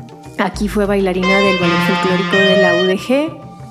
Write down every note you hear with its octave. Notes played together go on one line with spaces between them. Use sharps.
C5
F3
D#5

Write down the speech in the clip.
Aquí fue bailarina del ballet folclórico de la UDG